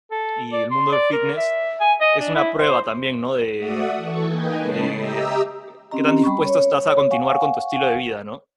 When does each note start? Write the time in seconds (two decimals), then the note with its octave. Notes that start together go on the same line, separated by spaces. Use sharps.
0.11 A4
0.52 D5
0.71 C6
0.92 D5
1.13 A#4
1.37 E5
1.80 G#5
2.01 D#5
2.19 D4
2.35 E4
2.59 C5
3.58 A3 F#4 D5 E5 F#5 D#6
3.95 E3 A4 C#6
4.25 A#3 D#4 B4 D#5 G5 G#5
4.58 C#3 G#3 C#4 A5 B5 C7
4.97 G4 D#5 E5 G5 A#5 E6
5.91 C4 C#4 G4 D#5 A#5
6.24 G3 B5 C#6
6.45 C#5
7.11 F5 F#5 G#5 C#6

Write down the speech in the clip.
y el mundo del fitness, es una prueba también, ¿no? De, de qué tan dispuesto estás a continuar con tu estilo de vida, ¿no?